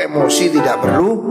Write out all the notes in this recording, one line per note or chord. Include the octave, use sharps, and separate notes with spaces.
D4 F4 F#4 A4 D5
B4 G5 A5 E6
G2 F3 C#5 D5 F5 G5